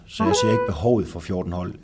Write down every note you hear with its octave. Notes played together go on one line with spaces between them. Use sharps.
A3
E4
G#4
B4